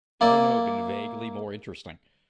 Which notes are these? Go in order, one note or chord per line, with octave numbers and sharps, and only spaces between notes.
A#3 E4 D5